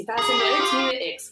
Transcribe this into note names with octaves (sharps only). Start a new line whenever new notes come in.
G#4
G4
F4